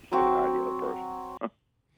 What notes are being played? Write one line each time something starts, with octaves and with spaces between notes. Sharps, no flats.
F#3 C4 F#4